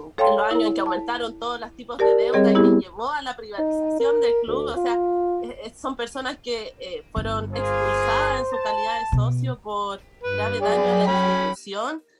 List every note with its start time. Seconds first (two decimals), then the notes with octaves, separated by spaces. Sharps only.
0.18 A4 C#5 F5 G5 A5 C6
0.51 E4
0.86 A5
1.99 G4 A#4 D5 A5
2.33 G3 C4 G#4 C#5 D#5
2.55 B3 E4 G4 G#4
3.58 D#4
3.99 A#4
4.47 D2
4.76 F4
7.16 G1
7.53 A#3 F4 G#4 C5
8.52 A5
9.12 B2
10.23 G2 B4
10.61 F#3 G#4 D5 G5 B6
11.07 C#4 B5